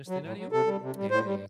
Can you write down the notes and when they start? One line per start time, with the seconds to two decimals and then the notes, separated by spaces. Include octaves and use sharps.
0.08 F#3
0.23 A2
0.37 F#3
0.52 C3 A4
0.67 G3
0.82 C3
0.96 G3
1.10 A2 C5
1.25 G3